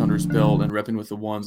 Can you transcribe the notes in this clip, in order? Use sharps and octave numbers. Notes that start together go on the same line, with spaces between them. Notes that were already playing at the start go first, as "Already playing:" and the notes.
Already playing: D3 F3 A3 D4
D3 F3 A3 D4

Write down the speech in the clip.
under his belt and repping with the ones.